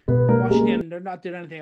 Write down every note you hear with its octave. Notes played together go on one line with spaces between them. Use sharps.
B2 B3 B4
A#3 A#4
G#3 A#3 C#4 G#4